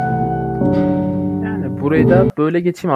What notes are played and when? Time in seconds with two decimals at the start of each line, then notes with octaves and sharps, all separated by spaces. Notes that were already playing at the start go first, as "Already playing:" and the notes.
Already playing: C2 E3 A3 C4 F#5
0.61 G2 D3 F#3
1.95 C2 B2 A3